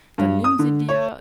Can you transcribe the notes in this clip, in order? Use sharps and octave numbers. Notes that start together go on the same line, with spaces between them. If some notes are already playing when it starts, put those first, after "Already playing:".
G2
D#6
D3
C#5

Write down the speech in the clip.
dann nimm sie dir.